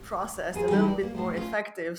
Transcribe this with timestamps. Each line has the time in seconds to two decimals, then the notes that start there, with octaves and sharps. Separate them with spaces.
0.54 F2 G#4 G#5
0.70 E3 G3 D#4 E4 G4 A4
0.88 D5
1.03 A#3
1.15 A2 F3 A3
1.33 A3 C#4 F4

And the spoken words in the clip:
process a little bit more effective?